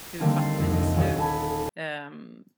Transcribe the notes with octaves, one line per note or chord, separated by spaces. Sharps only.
D3 D#3 G3 A#3 C4 D4
A6 C7
C2 F2
F1 D#5 D7
D#1 D#2 G#5 C#6 D#6 E7
A4 G#5 A5 B5